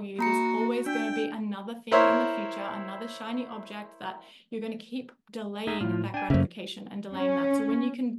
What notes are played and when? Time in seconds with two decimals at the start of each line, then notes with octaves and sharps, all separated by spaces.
0.19 A#3 F#4 A#5 C#7
0.86 D4 G5
1.91 E4 A#4 C5 C#5 E5
5.67 D#4 G#4 E5
5.81 A2 F3 F4
6.14 D4 G5 G#5
6.30 F#2 C#3 A3 A#3 C#4 C5 E5
7.14 C#4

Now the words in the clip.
you, there's always going to be another thing in the future, another shiny object that you're going to keep delaying that gratification and delaying that. So when you can